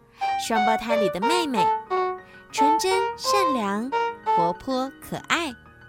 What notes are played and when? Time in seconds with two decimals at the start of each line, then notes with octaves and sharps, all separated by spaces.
0.21 G5
0.56 F#5
0.90 D5
1.22 A#4
1.57 A4
1.91 F#4
2.58 A4
2.91 A#4
3.25 C5
3.92 A#4
4.27 A4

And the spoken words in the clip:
双胞胎里的妹妹，纯真善良，活泼可爱，